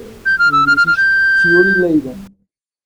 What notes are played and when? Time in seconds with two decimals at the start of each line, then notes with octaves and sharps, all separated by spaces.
0.26 G6
0.39 F6
0.52 E6
0.67 F6
0.77 F6
0.87 F6
0.97 G6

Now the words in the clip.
انگلیسیش تیوری لیدن